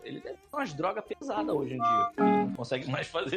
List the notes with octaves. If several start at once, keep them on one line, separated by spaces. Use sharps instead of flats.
D#4
F5 D6
G3 A#3 C#4 G#4